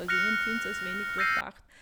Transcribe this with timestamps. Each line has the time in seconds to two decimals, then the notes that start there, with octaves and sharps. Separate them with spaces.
0.08 F6 F#6 A#6 C#7 F7
1.18 E6 G6 A6 A#6 C7 D#7